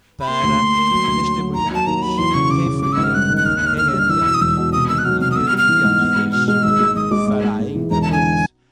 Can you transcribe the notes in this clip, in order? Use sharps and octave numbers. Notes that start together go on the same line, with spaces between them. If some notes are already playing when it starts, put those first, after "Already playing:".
B5
A#3 C6
D2
D2
A#3
F#3
D2
F#3
F#3
D#2 A#5
F#3 A5
D#2 A#5
F#3 B5
E2 C6
C#3 C#6
C#3 D6
C#3
G#1 D6
E6
G#1
F6
G2 F#6
D#3
F#6
D#2 F6
F#6
D#2
F6
D3 F6
G3 E6
F6
E2 E6
B2
D#6
E1 E6
B2
C3 D#6
D#3 E6
F#6
F#3 F6
C3 F6
D#6
B3 E6
F6
G3
F6
E3
G#2
B3
G#3
B2 F6
G#3 F6
G#1 E6
G#3
G#1 D#6
G#3 D6
G#2
G#3
G#2
E3
E1 A#5
A5
D3 G#5